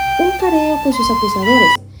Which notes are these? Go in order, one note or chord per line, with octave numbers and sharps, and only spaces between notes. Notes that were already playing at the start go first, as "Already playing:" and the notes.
Already playing: G5
A5
C6
B5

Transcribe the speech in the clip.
un careo con sus acusadores